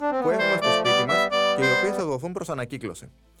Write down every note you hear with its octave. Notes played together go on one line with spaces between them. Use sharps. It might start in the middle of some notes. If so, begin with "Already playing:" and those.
D4
C4
B3
A3
E3 G3 C5
F3 A3 D5
G3 B3 D5
G3 B3 E5
G3 B3 D5
C5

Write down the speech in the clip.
που έχουμε στο σπίτι μας και οι οποίες θα δοθούν προς ανακύκλωση.